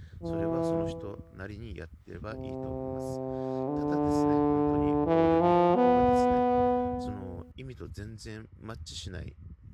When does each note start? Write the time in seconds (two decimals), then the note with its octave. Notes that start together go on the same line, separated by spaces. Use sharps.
0.23 E3
2.30 C3
3.68 D3
5.06 E3
5.41 F3
5.75 B3